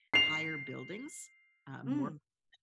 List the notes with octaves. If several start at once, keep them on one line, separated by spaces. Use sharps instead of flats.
C7 F7